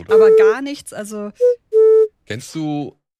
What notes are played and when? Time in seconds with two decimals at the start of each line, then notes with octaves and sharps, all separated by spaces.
0.10 A4
1.41 B4
1.73 A4